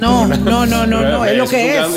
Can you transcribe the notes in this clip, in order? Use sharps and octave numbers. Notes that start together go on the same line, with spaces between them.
C#2 G3 B3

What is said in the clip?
No, no, no, no, no, es, lo que es.